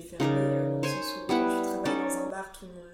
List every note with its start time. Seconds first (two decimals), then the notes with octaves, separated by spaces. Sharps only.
0.20 C#3 D#4 A#4 D5
0.83 C5 C#5 G#5
1.29 G3 B3 E4 F#5
1.85 C#4 D#4 A4 D5